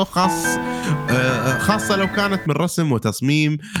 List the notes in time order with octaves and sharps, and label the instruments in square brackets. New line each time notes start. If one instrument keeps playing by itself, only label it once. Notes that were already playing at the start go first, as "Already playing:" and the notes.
[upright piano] E3 A5
B3 G6
B3
D3
A1 A6
G6
G2 E6
E6
A2 G6
G6
A2 A6
G6
D4 G6
B6
D4 A6
B6